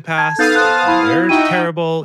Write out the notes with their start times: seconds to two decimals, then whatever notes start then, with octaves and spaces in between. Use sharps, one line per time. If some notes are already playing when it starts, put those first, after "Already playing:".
0.18 A5 G#6
0.39 B3 D#4 A4 F5 D#6 G6 A6
0.55 C5 A5 F#6
0.88 E4 B5
1.29 D#4 F#4 E5 G5 D#7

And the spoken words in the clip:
past and they're terrible.